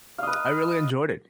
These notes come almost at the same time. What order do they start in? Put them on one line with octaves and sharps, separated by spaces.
F5 D#5 B4